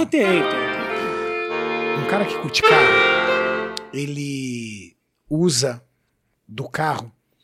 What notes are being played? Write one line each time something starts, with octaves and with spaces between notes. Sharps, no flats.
F4
D2 C3 G3 A#3 D#4 G4
D#5
D5
C5
A#4
F4 A4
D#2 D#3 A#3
A4
D2 C3 F3 A3 G4 A#4
C5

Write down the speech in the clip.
Eu tenho, tenho, tenho. tenho. Um cara que curte carro, ele usa do carro